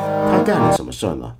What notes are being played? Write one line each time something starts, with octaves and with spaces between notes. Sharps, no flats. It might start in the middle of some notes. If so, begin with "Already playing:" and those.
Already playing: G#2 D#3 G3
G#3
A#3
G#3
A#2 D#3 G3 A#3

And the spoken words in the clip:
他干了什么事儿呢？